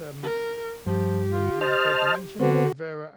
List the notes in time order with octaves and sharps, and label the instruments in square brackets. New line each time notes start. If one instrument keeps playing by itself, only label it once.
[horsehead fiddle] A#4
[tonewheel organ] G2 [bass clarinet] F3 [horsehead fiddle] G4
[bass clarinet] F4
[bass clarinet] C5 [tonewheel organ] D#5 A5 F6
[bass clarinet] D3 [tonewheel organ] B3 C4 [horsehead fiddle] F#4